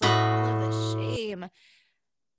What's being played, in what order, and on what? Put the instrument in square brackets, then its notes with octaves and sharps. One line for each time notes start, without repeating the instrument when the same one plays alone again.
[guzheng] A2 F#4 D#5 B5